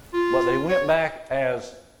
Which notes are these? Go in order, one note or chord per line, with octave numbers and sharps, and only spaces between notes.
F4
C#5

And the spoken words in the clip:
But they went back as